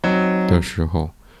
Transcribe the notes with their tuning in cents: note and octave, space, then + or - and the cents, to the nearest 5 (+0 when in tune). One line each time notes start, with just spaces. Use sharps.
F#3 +0 C4 +10 D#4 +0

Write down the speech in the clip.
的时候，